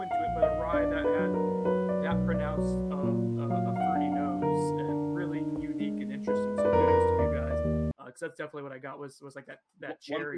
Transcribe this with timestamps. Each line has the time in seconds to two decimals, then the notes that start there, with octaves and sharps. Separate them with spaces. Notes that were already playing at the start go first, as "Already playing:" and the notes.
Already playing: F#5
0.11 F5
0.27 A#1
0.42 D#5
0.72 D4 D5
1.04 B4
1.19 F#3
1.34 A#4
1.65 F#3 B4
1.89 D5
2.11 B1
2.34 D5
2.57 F#3
3.03 A#2
3.50 F#3 F5
3.76 F5
3.80 F#5
3.96 D4
4.12 F5
4.42 D3 A#4
4.89 D4
5.35 D#4
5.80 G#3
6.27 G#3 B4
6.58 D5
6.65 B4
6.73 F2 A#4
6.81 B4
6.88 A#4
7.19 D#2 D5
7.50 D5
7.65 D#2